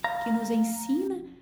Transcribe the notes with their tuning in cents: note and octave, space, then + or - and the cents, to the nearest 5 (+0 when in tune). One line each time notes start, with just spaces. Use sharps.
F5 +0 A#5 +0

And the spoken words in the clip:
que nos ensina